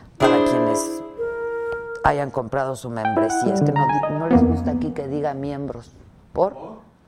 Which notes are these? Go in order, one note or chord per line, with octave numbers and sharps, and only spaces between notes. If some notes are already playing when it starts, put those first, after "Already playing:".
D4 E4 G#4 C5
A#4
G5
E4
F#5
G3
D3
A#5
G#5
D#5
F2 A#3 B3